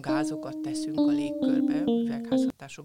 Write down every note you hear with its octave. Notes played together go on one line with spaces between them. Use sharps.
D#4
D4
C4
A#3
C4